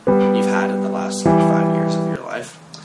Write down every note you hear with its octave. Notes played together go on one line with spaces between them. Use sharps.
G3 B3
E3 G3